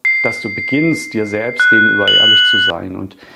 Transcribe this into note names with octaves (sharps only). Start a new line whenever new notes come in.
C7
F#6
F#7